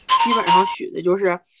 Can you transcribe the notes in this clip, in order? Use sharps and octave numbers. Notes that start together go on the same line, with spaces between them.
C6
A#5
C6
A#5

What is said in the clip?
基本上许的就是，